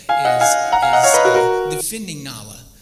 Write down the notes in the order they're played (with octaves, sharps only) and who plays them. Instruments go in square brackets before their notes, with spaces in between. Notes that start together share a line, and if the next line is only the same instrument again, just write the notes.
[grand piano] F5 G#5
D#5 F#5
F5 G#5
F#5 A#5
F5 G#5
D#5 F#5
C#5 F5
B4 D#5
F#4 A#4
F#4 A#4